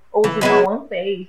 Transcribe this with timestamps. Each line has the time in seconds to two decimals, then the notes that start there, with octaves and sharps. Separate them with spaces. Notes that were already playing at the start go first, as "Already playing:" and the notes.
0.24 E3
0.41 G#3 B3 E4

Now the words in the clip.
ou de uma one page.